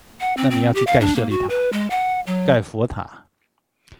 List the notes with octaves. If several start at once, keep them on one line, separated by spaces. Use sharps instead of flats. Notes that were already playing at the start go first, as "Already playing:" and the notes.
F#5
C4
C4
G4
F5
D4
A#3
F#4
B4
G#3
F#5
F#3